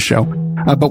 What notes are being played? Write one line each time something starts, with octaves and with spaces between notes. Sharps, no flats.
E3